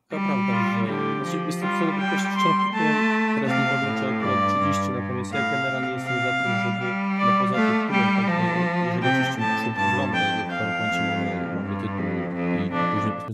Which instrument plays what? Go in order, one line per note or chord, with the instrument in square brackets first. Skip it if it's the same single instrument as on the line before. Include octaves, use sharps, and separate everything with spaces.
[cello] G3
[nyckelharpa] F4
[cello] D3 [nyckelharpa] G4
[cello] F3
[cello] G3 [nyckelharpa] F4
[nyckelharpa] G5
C6
[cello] A3 [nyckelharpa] A5
[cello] C3 [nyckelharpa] F5
[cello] A2
[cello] G2 [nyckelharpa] D5
[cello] G2
G2
[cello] A2 [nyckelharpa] F5
[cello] C3
[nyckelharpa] F5
[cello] G3
G3
[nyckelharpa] D5
[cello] A3 [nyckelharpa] F5
[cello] G3 [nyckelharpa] G5
[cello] F3 [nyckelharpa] A5
[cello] C3 [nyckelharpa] G5
[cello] A2 [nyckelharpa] A5
[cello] G2 [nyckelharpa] A5
[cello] F2 [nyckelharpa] G5
[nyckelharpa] F5
[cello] F2
G2
F2
F2
[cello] F2 [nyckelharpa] D4